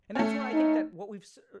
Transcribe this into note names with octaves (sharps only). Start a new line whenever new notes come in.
A3 C#4
D#4